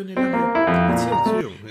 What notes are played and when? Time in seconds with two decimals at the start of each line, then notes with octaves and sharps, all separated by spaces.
0.17 C4
0.33 A#3
0.55 E4
0.67 F2
0.88 A#2
1.12 A#5
1.26 A3